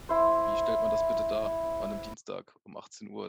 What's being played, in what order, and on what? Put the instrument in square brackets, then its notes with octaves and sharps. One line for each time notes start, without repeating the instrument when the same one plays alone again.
[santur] E4 C5